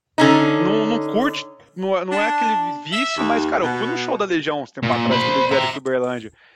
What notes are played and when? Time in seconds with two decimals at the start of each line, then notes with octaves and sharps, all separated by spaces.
0.18 D3 C#4 D#4
2.11 D4
2.93 E5
3.16 D#2
3.63 B2
4.83 A#2
5.11 C5 B5
5.51 E5 A#5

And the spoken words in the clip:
Não, não curte, não, é- não é aquele vício, mas, cara, eu fui no show da Legião uns tempo atrás, quando eles vieram aqui em Uberlândia.